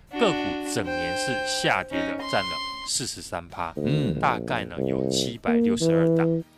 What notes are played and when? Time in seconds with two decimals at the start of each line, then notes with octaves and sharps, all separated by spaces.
0.12 D4 F#4
0.85 C5 G5
1.91 C#4 D#4
2.21 C6
3.77 D2
4.15 A#1
4.77 C2
5.47 A#3
5.81 E3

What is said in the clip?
个股整年是下跌的，占了四十三趴，嗯，大概呢有七百六十二档，